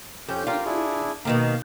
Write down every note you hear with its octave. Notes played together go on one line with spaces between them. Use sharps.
F2 C#4 G4 G6
F4 G4 A#4 F5
D4 E4 G#4
B2 D#3 A#3 F5